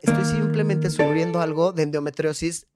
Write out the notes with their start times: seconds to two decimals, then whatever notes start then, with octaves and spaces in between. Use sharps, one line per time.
0.08 D#3 A#3
0.99 A4 D5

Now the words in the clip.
estoy simplemente sufriendo algo de endometriosis,